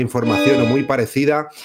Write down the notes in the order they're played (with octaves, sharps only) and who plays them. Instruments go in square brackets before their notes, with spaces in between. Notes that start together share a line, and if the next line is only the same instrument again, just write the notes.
[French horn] D4 [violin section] B4 G#5 D#6